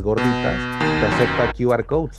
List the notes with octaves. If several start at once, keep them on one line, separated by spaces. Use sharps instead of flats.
B2
D#2 D#3
F#2 F#3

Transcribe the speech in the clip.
gorditas, te acepta QR codes.